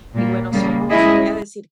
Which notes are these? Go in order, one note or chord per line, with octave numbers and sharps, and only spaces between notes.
A#2 G3 A#3
C#3 G3 A#3
G#3 C#4 E4 G#4 D#5